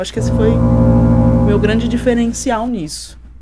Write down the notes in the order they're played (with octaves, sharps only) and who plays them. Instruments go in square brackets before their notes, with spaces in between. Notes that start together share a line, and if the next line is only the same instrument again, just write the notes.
[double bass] A#1 E2